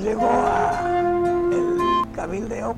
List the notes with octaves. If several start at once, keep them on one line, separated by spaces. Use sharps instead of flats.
G#4 F5
F4
C6